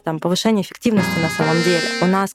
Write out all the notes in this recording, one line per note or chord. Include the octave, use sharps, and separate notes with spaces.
F2 A#2 G3 G#4
A#3 C4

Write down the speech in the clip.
там, повышение эффективности на самом деле. У нас